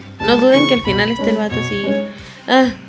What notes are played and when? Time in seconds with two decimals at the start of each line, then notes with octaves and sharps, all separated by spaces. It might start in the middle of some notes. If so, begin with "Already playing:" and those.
0.20 C#2 A5
0.52 C#3 E3 B3 C#6
0.85 B2 B5
1.19 G#3 C#4
1.50 B2 C#5
1.83 G#3 C#4